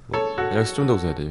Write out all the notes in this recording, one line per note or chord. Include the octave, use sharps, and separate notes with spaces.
A4 C#5
F#4 A4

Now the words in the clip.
뭐. 여기서 좀 더 웃어야 돼.